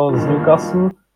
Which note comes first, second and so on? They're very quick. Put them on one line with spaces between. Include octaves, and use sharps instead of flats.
F3 G2 D#3 B2 A#3